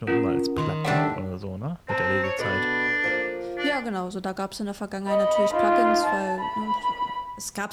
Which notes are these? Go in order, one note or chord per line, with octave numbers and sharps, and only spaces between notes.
C#4 F4 A#4
D#3 C6
G3 A3 D4 F#5 B6
C4 C5 A5 A#5
C#5
B2 D4 A4 B4
F3 A#3
D4
D#5 B5
D#4 F4
A5
B5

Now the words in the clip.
nur immer als Plugin oder so, ne? Mit der Lesezeit. Ja, genau. So, da gab es in der Vergangenheit natürlich Plugins, weil ne, es gab